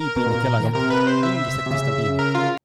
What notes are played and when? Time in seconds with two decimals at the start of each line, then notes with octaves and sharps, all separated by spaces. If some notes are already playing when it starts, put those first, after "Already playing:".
Already playing: A#4
0.16 B2
0.27 A#2
0.74 C3 A#4
0.90 B4
1.07 C5
1.23 E5
1.66 C3
1.71 C#3
2.19 A#4
2.35 F4